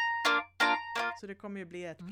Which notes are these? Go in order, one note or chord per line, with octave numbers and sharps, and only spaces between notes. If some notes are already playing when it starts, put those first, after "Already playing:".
Already playing: A#5
A#3 D4 F4
A#3 D4 F4 A#5
A#3 D4 F4